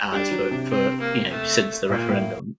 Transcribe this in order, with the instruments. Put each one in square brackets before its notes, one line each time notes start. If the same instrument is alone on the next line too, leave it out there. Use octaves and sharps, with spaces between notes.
[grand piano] G3 [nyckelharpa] D4
[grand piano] F#3
C3
[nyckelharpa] C4
A#3
A3
[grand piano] A#2 [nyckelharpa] A#3
[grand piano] A2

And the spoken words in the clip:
as for, for you know since the referendum,